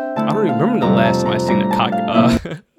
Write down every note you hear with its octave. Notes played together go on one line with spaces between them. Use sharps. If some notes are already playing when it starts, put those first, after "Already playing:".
Already playing: C4 D4 E5 G5
D3 A3 E4 A5
F5
F2 C3 G3 A#5
A5
A#5
A2 G3 D4 A#5
A5
F5
C3 F3 A#3 E4 E5